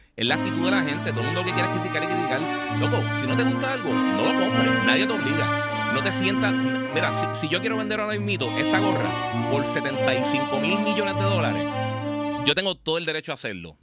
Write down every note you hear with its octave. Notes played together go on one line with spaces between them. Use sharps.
A2 C4 D#4
C4
A2 D4
F#4 A4
A#2 D#4 G4
D#4 G4
A#2
D4 F#4
A2 D4
D4
A#2 C4
D4
A#2 C4 D#4
C4
A#2 C4
C4
A2 D4
A2 D4
C4
A#2
A2 D#4 G4
A#2 C4
A2
C4 D#4
A#2
D4 F#4
A#2 D4
A2 C4
D4
A2 D4
A2
D4
A2 C4
D4